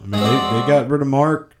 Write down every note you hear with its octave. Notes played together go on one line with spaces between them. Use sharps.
G#3 C4 F#4 D5